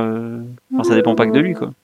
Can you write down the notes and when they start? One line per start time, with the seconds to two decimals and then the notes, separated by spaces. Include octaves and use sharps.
0.71 C4
0.82 F4
0.94 B4
1.05 E4
1.16 A3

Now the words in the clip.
euh, ça dépend pas que de lui, quoi.